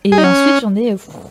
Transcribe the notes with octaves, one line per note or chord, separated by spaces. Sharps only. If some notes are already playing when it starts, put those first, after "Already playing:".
G#4
D#4
C#4